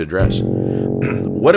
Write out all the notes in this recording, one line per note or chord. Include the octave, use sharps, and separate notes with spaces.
F#1 A#2 G3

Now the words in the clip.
to address what